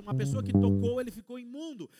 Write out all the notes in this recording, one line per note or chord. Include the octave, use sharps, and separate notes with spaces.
C3
C#3
G#2
G2
G2